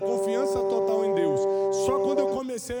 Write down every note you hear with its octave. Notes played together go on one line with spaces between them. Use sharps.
G3
G3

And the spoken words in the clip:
confiança total em Deus. Só quando eu comecei